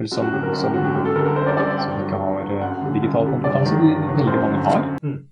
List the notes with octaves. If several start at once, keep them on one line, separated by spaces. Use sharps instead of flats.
F#2 F#4
F#4
D3 F#3 G4
A#4
F#2
G4
D3 F#3 F#4
G4
F#2 G4
A4
D3 G3 A#4
A#4
F#2 C5
D5
D3 G3 D5
G2 G5
F#3
G2
F#3
F#2 F#5
D3 G3
F#2
D3 G3
G2 D5
D#3 F#3
G2
D#3 F#3
F#2 C5
D3 F#3
F#2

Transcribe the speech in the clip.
Som, som som ikke har uh, digital kompetanse. De, veldig mange har. Mm.